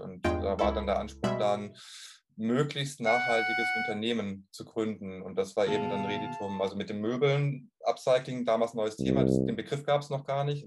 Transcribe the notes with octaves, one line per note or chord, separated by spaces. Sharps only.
E2 G2 G#3 F4 G5
C#2 E4 A4
B2 G3 G#3 E5 B5
F#5
D#2 B2 G#4 F5 A5
C2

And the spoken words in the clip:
Und da war dann der Anspruch dann, möglichst nachhaltiges Unternehmen zu gründen. Und das war eben dann Reditum. Also mit den Möbeln, Upcycling, damals neues Thema. Das, den Begriff gab es noch gar nicht.